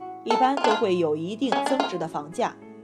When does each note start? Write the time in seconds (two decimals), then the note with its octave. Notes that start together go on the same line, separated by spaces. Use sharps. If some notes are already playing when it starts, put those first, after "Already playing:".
Already playing: F#4
0.30 A4
0.57 F4
0.64 D4
0.71 F4
1.52 C#4
1.66 D4
1.80 F4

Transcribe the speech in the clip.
一般都会有一定增值的房价，